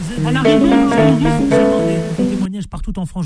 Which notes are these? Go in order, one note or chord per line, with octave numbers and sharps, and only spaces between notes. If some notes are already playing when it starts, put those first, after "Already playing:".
D#3
A3
G#3 C#4
A#3
A#3
D#3 A3
A#3
G#3 C#4
A3 B3
E3
G3 B3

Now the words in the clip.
Elle a raison quand elle dit. J'attends des- des- vos témoignages partout en France.